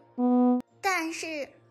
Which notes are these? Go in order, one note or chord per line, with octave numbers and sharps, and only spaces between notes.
B3